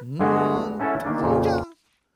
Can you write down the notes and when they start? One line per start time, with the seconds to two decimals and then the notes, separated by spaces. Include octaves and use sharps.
0.20 G2 D3 G#3 B3 F#4
0.79 A3 C#4 E4 A4 F#5 A5
1.05 D#3 A#3 D4
1.23 F2 A#2 C#3